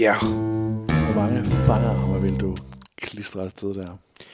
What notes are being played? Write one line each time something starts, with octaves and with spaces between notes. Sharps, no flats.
A2
D#2
G#2
C2